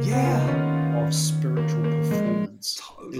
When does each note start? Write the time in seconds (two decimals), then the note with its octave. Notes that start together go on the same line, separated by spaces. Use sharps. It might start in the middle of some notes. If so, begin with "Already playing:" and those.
Already playing: C#3 A#3
0.12 B3
0.25 F4
0.29 D#4
0.47 D#3 C#4
1.57 A#3
1.84 A#3
2.11 F3 G#3